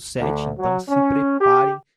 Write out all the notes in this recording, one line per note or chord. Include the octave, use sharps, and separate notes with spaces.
D2
F#3
C#4
G4